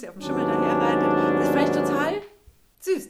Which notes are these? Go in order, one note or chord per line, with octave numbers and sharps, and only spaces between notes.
D#2 G#2 F#3 B3 C#4 D4